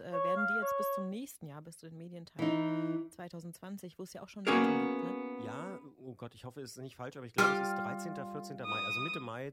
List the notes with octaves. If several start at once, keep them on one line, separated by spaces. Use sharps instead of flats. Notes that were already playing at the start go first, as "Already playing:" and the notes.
C#5
F5
C#5
E3 D#4
A#3 B3 C#4 F#4 G#4 A#4
G3 F4 G4 D6 F6
D#6